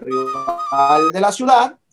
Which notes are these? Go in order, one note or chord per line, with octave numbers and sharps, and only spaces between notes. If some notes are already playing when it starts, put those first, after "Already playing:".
D#6
D#6
D6
D#6
D6
D#6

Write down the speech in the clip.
rival de la ciudad